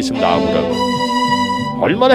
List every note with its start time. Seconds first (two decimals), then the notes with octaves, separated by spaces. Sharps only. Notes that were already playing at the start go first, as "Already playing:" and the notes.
0.15 A3
0.71 B5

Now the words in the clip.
있으면 나와보라고. 얼마나